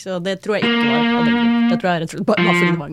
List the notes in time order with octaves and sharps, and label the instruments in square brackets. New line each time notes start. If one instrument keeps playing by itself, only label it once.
[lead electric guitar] A#3
F3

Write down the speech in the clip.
Så det tror jeg ikke var av den grunn. Det tror jeg rett og slett bare var fordi det var